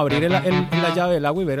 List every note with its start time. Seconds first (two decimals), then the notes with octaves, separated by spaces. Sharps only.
0.10 B2
0.30 C#3
0.51 D3
0.72 E3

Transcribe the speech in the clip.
abrir la llave del agua y ver